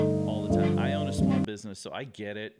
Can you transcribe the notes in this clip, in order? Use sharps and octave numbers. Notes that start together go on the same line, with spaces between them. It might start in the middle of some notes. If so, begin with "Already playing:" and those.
Already playing: G2 D3 A3 D#4
G2 D3 F3
G2 D#3 G3 C4